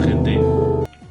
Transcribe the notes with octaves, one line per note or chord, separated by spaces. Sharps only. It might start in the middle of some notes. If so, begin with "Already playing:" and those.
Already playing: E1 E2 C3 D#3
A4
G#4